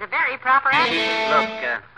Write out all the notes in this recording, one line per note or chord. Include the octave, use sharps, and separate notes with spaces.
D3
B3
A#3
E3
A3